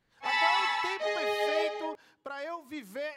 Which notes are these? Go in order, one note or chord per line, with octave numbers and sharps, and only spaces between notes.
G#5 A5 B5 C#6 E6 A6
G#4 D#5